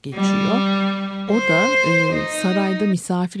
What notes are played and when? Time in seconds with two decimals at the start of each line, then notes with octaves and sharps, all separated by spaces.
0.15 G3
1.31 C5
2.13 D#4